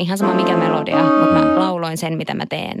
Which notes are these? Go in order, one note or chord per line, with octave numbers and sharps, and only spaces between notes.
F3 A3 C4 C#4 D#4
C#4 D#4